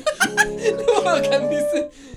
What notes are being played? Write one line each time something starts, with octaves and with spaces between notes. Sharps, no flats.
C#3 F3 G#3 G#4
C#5
D3 G#3 C#5
D5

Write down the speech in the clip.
Lo bacán dice.